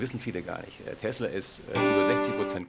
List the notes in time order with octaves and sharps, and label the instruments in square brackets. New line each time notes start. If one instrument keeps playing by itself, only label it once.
[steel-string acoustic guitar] G3 [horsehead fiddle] D4